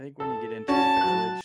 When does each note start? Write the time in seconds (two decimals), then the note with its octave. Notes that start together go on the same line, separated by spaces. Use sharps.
0.20 A4
0.68 C#4 F#4 A5
1.01 F#3 F#6